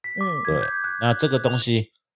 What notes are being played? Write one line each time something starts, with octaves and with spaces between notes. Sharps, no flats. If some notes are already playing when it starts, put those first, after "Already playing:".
B6
D6
G#6
G6
F#6
F7